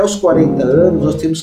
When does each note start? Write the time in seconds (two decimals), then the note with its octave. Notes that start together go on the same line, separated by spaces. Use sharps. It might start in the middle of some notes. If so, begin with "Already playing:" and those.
0.28 C5
0.32 C#3 F3 G#3 C4 G4 A#4
0.75 E2 E3 G#3 E4
1.01 C5
1.10 A#4